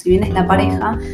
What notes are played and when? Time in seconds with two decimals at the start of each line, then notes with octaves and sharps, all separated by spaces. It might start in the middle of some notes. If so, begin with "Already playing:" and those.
0.10 F#2
0.30 F2
0.50 F#2